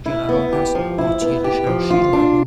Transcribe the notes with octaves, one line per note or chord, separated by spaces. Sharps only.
E4
B3
G4
F3
E4
B3
G4
F3
F4
D4